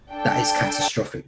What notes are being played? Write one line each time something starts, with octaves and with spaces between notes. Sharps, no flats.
D4 A4 G5